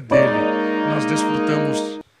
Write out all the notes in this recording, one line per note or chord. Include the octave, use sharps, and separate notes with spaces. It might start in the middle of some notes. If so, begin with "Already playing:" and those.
G#3 A#3 D#4 C#5 D5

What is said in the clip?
dele e nós desfrutamos